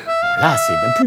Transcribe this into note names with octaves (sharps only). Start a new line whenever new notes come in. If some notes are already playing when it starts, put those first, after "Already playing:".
E5
F5
F5
E5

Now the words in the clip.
Non, là, c'est même plus.